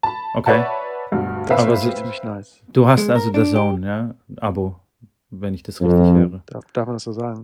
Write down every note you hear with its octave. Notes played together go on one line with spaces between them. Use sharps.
A5 B5
B4 C#5 D5 E5 F#5 A5
D2 G2 B2
C4 B4 E5 F5
G#3
A#4
D4
G4
F2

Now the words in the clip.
Okay. Das Aber wäre so ziemlich nice. du hast also DAZN, ja, Abo, wenn ich das richtig höre. Darf darf man das so sagen?